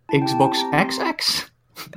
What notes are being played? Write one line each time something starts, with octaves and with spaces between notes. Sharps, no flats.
E4 A5
G4 G5
A5
C4
G4 A#5
C4
C6
C4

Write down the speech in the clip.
Xbox XX?